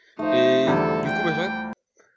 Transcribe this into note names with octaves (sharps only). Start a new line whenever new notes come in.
F3 A3 D#4 C5
E2 D3 G3 A4
G5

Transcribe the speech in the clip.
Et du coup, Benjamin